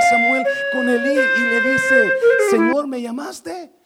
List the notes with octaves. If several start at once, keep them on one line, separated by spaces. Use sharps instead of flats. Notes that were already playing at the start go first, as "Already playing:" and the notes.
Already playing: F5
C#5
C5
A#4
C5
G#4
G4
E4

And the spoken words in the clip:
Samuel con Elí y le dice, Señor, ¿me llamaste?